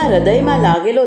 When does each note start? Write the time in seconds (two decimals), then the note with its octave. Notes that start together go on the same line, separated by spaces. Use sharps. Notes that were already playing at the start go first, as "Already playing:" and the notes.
0.01 A1
0.43 E3